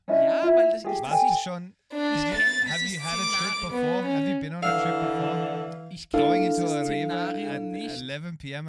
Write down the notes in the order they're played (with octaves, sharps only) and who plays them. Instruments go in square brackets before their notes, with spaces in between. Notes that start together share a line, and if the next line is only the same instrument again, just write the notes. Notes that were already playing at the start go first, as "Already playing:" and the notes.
[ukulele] C#4 D4 E4 D#5
E4 F4
G4 G#4
G4 A4 G5 G#5
[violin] D4
A6
B6
D6
B3
C#4
[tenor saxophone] D3 [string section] E3 [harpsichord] F5 [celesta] E6 F6 C7
[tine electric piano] D4 E4 A4 F5